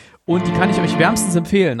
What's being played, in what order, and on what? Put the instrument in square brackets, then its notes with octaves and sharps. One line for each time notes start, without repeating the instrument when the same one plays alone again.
[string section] A2 F3 A3 D4 F4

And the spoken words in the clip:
Und die kann ich euch wärmstens empfehlen.